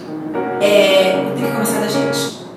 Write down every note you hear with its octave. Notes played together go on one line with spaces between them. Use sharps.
D#3
A#3 C#4 F#4 A#4
D#3
A#3 C#4 F#4 A#4
C#3
A#3 C#4 A#4
C#3
A#3 C#4 A#4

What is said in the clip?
é, tenho que começar da gente.